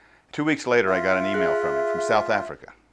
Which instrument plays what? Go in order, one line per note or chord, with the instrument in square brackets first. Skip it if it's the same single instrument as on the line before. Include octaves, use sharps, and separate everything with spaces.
[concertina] F4 [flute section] E5
[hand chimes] G#4 F#6